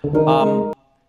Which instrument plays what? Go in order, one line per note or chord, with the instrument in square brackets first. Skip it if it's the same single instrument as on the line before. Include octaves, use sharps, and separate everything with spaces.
[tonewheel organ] D3
[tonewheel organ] D#3 [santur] D#4 A#4 D#5
[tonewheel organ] G#3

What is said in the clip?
Um,